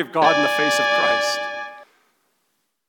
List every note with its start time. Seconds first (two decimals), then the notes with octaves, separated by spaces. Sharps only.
0.22 D5 G#5